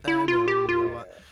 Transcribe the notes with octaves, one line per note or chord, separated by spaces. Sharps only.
E4
F4
G4
F4